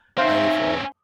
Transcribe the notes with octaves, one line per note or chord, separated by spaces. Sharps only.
C4 C#4 D#4 C5 E5 F5